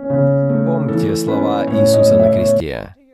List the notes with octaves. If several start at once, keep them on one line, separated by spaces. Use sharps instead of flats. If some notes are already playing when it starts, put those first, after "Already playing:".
Already playing: C#4
C#3
A3
E3 A4
C#4 B4
A2 C#5
D#5
A3
E5
C#5